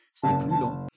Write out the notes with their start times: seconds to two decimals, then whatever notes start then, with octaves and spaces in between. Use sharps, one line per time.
0.23 F#1 A5
0.51 A5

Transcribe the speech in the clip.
c'est plus lent,